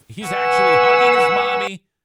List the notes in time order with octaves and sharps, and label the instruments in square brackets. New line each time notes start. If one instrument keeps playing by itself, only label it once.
[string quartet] B4 F#5 G#5 C#6 E6